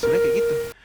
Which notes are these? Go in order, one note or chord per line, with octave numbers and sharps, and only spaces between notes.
A#4